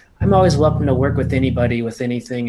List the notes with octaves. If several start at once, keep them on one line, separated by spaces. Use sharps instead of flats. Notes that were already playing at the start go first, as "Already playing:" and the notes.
E2 A#2 D3 F3